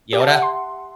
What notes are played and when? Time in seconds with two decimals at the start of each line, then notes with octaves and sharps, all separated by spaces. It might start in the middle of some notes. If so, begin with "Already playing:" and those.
0.13 G4
0.20 A5
0.27 E5
0.35 F#5
0.42 C6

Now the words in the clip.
Y ahora